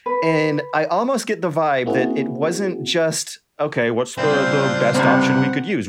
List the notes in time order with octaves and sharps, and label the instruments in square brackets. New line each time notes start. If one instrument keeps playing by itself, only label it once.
[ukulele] B4
[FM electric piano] A#3 C4 C#4 E4 F#4 G#4
[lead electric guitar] C#3 G3 [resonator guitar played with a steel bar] C4 [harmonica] D4 F4 C5
[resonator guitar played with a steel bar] G2 C3 [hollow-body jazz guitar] C4 [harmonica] F#5